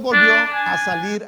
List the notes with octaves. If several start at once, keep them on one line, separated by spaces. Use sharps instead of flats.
D4
G#5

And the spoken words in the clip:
volvió a salir